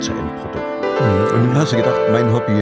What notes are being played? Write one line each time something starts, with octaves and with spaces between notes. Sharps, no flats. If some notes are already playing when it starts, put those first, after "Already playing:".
Already playing: D3 A3 C4 E4
D4
G4 B4
A4 C5
A2 F3 A3
B4 D5
A4 C5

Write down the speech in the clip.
zu Endprodukten. Mhm. Und nun hast du gedacht, mein Hobby,